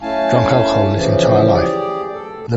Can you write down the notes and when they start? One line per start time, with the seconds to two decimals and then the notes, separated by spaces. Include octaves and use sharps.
0.02 A3 C#4 E4 F5 G#5 A5
0.96 C#3 E3 F3
1.54 G4 G#4 D5
2.14 A4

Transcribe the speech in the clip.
drunk alcohol in his entire life. The